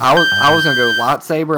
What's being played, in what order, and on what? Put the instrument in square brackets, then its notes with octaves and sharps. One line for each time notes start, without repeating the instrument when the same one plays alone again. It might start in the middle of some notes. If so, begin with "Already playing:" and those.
[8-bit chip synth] G6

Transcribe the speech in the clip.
I was I Um, was gonna go lightsaber.